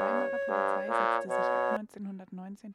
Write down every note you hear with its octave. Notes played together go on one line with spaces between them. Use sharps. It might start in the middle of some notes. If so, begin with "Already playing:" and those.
Already playing: G2 C#5
G2
A#2
B2 C#5